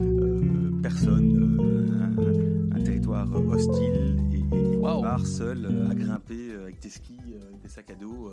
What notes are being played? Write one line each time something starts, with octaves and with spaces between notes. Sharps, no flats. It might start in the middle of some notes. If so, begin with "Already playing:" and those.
Already playing: C2 A#2 F3 F#4
E2 C#3 F3
C2 C3 E3 A3
A#2 F#3 A3 A#4
G2 E3 G#3 A4
C2 B2 F#3 A#3
F2 C3 F3 A3 G#4
A4
C5
B4
D2 D3 G3
C#2 C#3 F#3 A3 A#4
F#2 C#3 F#3
A#2 G3 A#3